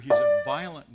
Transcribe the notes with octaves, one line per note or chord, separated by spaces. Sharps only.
D5